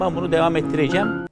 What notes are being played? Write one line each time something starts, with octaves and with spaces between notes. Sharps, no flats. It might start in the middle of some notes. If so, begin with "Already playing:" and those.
Already playing: F2
C#3
E3
C#3
F3 F#6
F6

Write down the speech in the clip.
ben bunu devam ettireceğim